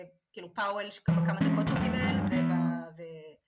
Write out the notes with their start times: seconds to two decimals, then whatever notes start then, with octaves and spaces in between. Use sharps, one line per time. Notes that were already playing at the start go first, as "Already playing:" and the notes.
1.08 E3 F#3
1.40 E3 G#3 C4 C#4
1.66 E1 A1 D3 A3
1.79 E2 F#3 A3
2.00 D#1 G2 F3 G#3
2.32 E3 B3